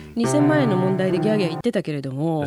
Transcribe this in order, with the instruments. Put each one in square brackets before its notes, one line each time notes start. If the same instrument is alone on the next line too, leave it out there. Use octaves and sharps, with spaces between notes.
[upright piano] C3
D3
F3
D#3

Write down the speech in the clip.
2000万円の問題でギャーギャー言ってたけれども。